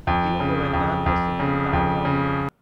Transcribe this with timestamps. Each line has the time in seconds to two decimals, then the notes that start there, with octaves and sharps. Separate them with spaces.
0.07 F2
0.40 C#3
0.73 F2
1.06 F2
1.40 C#3
1.73 F2
2.05 C#3